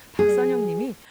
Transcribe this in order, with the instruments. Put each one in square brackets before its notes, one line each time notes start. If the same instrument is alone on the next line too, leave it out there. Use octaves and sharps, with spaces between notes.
[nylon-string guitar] G#4